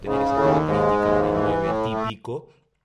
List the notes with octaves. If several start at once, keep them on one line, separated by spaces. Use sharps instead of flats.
G#2 C#3
D#2 A2
G#2 G#3
D#2
E3
A2
A3